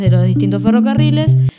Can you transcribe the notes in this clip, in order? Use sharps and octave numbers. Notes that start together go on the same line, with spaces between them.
B2
D4
A3
C3
C3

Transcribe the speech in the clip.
de los distintos ferrocarriles.